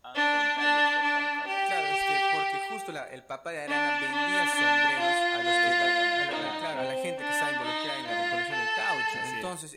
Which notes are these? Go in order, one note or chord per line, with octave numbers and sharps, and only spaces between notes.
D4
D4
D4
G4
D4
D4
D4
F4
F4
D#4
C4
D4
D#4
F4
A4